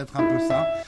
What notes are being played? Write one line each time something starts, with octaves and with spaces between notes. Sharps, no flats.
E4
E5